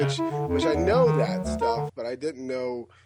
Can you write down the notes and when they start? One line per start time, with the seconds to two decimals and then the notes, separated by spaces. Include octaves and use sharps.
0.01 C#3
0.19 E4
0.31 D3
0.48 F2
0.62 E4
0.74 E2
0.94 E3
1.06 D#3
1.27 F#3
1.45 D2
1.61 A#4
1.76 D3